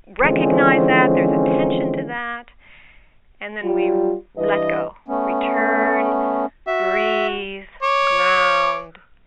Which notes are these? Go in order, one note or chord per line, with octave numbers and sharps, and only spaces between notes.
D3 E3 F3 G#3 C4 C#4
F#3 G3 F4
G2 E3 B4 D#5
A3 B3 C#4
F#4 E5
C#5 D6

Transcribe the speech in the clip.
recognize that, there's attention to that, and then we let go, return breathe, ground,